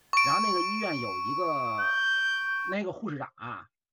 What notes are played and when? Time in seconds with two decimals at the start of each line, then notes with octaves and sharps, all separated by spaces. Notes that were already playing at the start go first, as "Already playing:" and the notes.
0.13 C#6 D7
1.81 G6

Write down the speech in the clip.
然后那个医院有一个那个护士长啊，